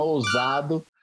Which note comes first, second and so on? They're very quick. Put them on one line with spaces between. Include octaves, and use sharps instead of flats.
D6 F#6 F6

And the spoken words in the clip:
ousado